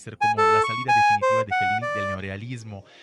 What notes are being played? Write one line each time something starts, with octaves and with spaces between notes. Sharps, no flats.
G#5
A4
C#6
G#5
C5
F#5
D5